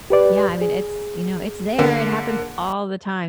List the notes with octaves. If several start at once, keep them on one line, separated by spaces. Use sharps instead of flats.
G4 B4 D5
G#4
D3 A#3